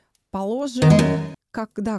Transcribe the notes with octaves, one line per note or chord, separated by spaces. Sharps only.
D#3
G#3
F#2